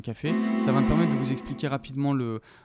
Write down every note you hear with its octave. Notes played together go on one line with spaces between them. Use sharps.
G3 A3 B3 C4 E4 F#4